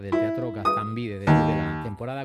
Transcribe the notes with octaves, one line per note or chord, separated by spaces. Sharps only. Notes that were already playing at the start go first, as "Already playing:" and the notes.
E4
D#6
D#2